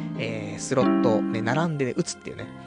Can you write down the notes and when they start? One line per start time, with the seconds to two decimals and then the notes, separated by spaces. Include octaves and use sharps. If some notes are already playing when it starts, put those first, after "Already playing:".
Already playing: E3 A3 D4
0.81 G3 C#4 E4